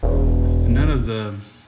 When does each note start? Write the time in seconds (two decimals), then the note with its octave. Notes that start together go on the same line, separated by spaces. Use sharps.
0.03 E1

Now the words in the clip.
none of the